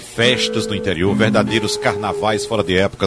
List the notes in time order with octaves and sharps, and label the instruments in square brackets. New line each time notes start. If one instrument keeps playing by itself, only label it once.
[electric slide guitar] A3 B4
B2 G#3 C4
[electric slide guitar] E4 A5 [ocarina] G#4